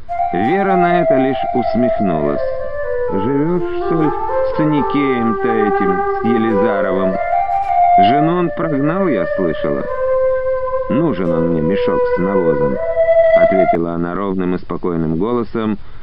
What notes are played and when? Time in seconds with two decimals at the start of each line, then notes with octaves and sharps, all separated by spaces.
0.08 F5
0.18 G5
0.41 G5
0.57 G5
0.65 F5
0.90 E5
1.15 G5
1.39 F5
1.49 G5
1.56 F5
1.63 E5
1.86 F5
2.11 D5
2.19 E5
2.26 D5
2.35 C5
2.59 D5
2.83 B4
3.07 A4
3.56 F4
3.81 G4
3.98 G4
4.04 A4
4.28 C5
4.53 A4
4.77 G4
6.22 G4
6.47 B4
6.71 C5
6.84 E5
6.95 D5
7.13 F5
7.32 G5
7.49 G5
7.61 G5
7.68 F5
8.04 D5
9.79 B4
9.85 C5
11.24 C5
11.30 B4
12.76 E5
13.49 F5